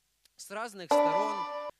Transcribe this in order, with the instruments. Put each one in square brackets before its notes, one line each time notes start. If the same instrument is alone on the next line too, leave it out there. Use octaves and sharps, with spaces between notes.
[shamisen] D4 [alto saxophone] D5 [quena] B5